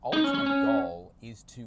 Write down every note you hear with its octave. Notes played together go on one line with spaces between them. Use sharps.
D#4
C#4
C#4
C#4